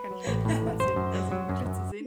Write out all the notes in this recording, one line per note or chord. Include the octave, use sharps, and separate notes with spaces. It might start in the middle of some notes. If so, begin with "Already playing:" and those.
Already playing: B4
F#3
A1
A2
A1
F#2 C5
F#2
F#3
F#3
F#2
F#2